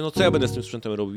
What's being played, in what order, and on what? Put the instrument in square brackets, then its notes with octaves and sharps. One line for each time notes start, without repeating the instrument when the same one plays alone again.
[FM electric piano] A#1 G#2 C#3 F#4 A#4